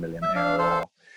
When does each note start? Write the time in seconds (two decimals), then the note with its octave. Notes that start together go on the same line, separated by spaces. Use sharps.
0.22 E5
0.35 D4 F5
0.59 A4 C5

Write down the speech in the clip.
million ARR